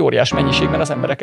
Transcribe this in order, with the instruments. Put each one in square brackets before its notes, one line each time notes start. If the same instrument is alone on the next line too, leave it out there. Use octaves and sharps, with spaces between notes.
[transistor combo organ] D#2 C#3 F#3 A#3 C#4 D4
C3 E3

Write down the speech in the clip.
óriás mennyiségben az emberek